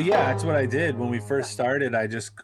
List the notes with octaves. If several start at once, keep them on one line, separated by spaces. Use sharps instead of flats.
G#2 G3 G4